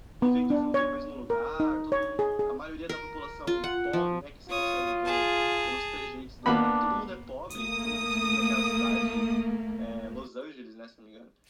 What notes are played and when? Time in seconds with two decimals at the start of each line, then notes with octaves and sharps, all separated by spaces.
0.22 B3
0.50 D4
0.74 C#5
1.30 A#4
1.60 D#4
1.92 C#5
2.19 G#4
2.39 G#4
2.89 A#4
3.47 F4
3.64 F#5
3.93 F3
4.50 F4 C#5 D#6
5.05 G#4 A5
6.46 A#3 B3 D4 B5
7.54 A3 A#3 D#6